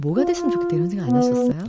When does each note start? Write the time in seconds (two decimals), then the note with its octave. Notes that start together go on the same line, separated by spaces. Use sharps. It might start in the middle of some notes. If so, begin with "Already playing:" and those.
0.17 F4
1.08 B3